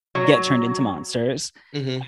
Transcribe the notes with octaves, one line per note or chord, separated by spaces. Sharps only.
F#3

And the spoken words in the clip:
get turned into monsters, Mhm.